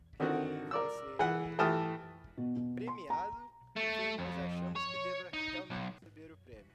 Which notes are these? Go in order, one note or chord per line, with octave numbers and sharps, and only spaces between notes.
D3 D#3 C4 F#4
A#4 D5 E6
E3 G#4 F#5
E3 A3 G4 A5 D#6 F6
B2
B2
C6
A#5
A3
F2
C#5
D#4
B1